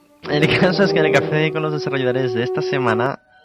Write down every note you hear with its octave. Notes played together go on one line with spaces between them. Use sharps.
E2 D#3 G3 F#4
G4
F#4